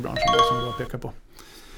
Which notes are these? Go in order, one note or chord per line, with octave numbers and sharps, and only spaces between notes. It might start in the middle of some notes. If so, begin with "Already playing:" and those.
D#5
F5
C#6
A#4
C#6